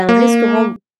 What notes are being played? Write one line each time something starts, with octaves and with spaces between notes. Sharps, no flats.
A#3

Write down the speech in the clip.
un restaurant